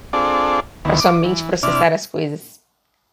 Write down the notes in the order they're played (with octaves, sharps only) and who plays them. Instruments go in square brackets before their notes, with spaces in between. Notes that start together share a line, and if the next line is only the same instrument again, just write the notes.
[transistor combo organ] C4 D4 F4 G#4 A4 D5
D2 D#3 B3 E4
D6
E3
C3 D4 E4 D5 F6